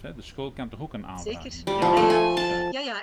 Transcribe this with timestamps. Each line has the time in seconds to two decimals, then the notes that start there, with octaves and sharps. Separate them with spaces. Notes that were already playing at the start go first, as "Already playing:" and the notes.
1.67 G3
1.82 F3
1.97 A3
2.10 G#5
2.37 A5